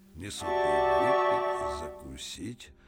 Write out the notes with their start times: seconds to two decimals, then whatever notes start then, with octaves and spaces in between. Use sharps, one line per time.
0.39 F#4 G4 D5 E5 A5 C#6